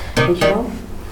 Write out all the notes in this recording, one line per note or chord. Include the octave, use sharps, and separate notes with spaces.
C3 D#3
D#3 G3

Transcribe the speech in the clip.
weet je wel.